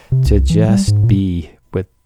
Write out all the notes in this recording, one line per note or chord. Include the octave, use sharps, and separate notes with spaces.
C3
C2
E3
G3
G#2
A#2